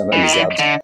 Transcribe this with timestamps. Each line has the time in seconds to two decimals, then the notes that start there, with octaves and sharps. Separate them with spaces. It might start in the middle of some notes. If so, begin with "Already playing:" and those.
Already playing: D#5
0.12 E3
0.23 D#3
0.33 E3
0.59 D3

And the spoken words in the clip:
analisados